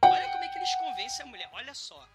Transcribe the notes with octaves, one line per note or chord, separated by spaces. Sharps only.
F#5 G5